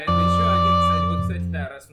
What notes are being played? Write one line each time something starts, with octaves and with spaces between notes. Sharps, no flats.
F2 D5